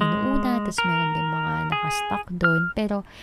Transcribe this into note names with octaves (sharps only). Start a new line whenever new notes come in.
G#3
A#4
G#4
F6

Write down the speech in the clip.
inuuna, tapos meron din mga nakastock doon. Pero